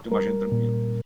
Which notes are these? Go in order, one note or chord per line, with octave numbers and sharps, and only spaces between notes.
G3 A#4
A#2